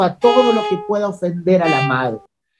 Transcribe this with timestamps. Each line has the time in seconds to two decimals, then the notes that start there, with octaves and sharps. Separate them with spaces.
0.23 G#4
1.65 G4